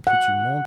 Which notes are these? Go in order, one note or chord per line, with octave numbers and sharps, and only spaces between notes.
F#5